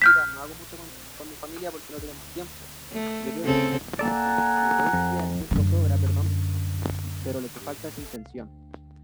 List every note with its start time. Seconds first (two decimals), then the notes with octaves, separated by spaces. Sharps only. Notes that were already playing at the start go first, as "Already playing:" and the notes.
0.02 F6 G6 B6
2.93 A3
3.44 C#3 C4 A4
3.99 A#3 A4 D5 F#5 G#5 A#5
4.93 F2
5.51 F#2 D3